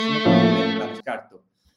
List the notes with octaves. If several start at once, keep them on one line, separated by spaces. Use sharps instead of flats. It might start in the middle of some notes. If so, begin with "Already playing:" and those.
Already playing: A3
A2 F3 A#3 C#4